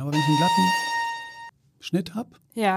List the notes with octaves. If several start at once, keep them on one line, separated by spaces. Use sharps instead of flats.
A#5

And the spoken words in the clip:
Aber wenn ich einen glatten Schnitt habe, ja.